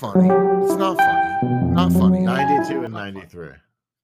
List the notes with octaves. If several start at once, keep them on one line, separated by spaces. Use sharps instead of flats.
F#3
G4
E4
G5
B2
F2
F#3
G#5
E4